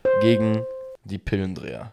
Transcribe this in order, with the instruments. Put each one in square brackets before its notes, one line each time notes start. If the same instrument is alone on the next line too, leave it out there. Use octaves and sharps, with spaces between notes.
[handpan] C5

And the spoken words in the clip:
gegen die Pillendreher.